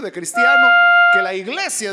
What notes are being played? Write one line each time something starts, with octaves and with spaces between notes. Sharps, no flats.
F5